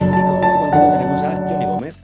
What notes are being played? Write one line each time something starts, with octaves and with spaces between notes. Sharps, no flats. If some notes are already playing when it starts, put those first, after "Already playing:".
Already playing: F#1 F#2 D3 A5
A5
A5
D3 F#5